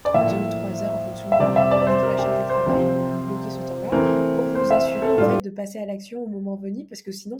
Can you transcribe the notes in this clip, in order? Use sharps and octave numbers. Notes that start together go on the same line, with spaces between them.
D5
A2 F3 A#3 E5
E5
C3 G3 C4 D5
E5
D5
D5
C5
A#4
G4
C5
C3 F3 C4
E3 A3 C4 A#4
C5
E5
A4
A2 G3 D4 F4